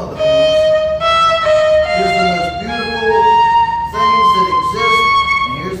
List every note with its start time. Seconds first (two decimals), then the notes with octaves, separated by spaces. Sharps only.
0.17 D#5
1.01 E5
1.43 D#5
1.85 F5
2.69 G#5
3.11 A#5
3.95 C6
4.79 C#6